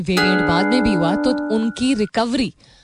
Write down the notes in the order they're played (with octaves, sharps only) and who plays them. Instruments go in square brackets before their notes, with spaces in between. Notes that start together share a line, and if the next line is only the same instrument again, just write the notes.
[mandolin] B3 G#4 [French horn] D4 [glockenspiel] F6 F#6